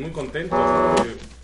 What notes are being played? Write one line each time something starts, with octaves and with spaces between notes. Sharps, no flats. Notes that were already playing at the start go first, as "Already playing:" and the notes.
E2 E3 F#3